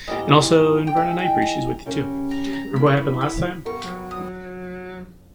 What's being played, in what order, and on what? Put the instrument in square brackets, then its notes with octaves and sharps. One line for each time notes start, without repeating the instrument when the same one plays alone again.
[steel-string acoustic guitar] G#2 E3 G3 B3 G4 [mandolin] D#5
[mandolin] G5
[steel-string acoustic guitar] E3 G#3 D#4 G#4 [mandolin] E5
[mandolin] G5
A#5
[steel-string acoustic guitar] C#3 G3 C#4 G4 A#4
[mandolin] A#5
A#5
[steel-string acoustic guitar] G2 E3 A#3 [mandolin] B5
[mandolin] C#6
B5
B5
[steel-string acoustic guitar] G2 G3 B3 G4 A#4 [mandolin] C#6
[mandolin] D#6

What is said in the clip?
And also Inverna Nightbreeze. She's with you too. Remember what happened last time? Mm,